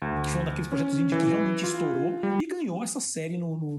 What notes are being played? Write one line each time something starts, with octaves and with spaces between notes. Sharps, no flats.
D2
C#4
E3
F4
G3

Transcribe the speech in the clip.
que foi um daqueles projetos indie que realmente estourou e ganhou essa série no, no,